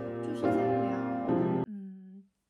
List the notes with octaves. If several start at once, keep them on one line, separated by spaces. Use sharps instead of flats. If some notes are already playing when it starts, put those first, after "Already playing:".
Already playing: A#2 G3 C4
A#2 G3 C4 F4
C3 F3 G#3 C4